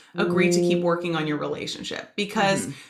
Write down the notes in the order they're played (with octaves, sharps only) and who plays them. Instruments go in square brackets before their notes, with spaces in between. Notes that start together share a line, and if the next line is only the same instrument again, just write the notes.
[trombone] F3